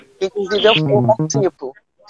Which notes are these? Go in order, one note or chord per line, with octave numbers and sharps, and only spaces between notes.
D#3
C#3
B2
A#2
D#3
C#3